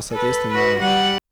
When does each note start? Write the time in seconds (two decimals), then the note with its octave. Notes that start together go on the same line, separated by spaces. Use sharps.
0.11 A4 B4
0.50 F#4 B4
0.80 G3 F#5